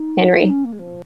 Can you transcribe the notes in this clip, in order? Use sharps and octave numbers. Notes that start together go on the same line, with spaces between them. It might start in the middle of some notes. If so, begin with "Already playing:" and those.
Already playing: D#4
F4
D#4
C#4
A#3
G#3
F3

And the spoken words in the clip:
henry.